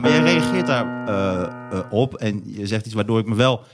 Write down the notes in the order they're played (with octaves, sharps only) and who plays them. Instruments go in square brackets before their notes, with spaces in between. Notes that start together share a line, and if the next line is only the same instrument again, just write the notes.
[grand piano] B2 A#4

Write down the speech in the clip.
maar jij reageert daar eh, eh, op en je zegt iets waardoor ik me wel...